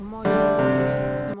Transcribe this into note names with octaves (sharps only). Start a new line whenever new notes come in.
D3 G3 A3
C3 C4